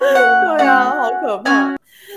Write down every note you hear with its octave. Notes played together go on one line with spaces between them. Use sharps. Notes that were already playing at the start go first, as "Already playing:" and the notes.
Already playing: C#4 F#4
F#5
C#4 F#4 F#5
C#4 F#4 G#5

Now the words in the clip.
对啊，好可怕。